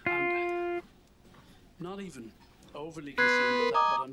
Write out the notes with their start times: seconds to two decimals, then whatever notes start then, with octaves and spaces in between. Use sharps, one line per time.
0.06 F4
3.18 B3 B4 C6 F#6 G#6 C7
3.60 A#4
3.74 D#5 G#5 A#5 D6 D#6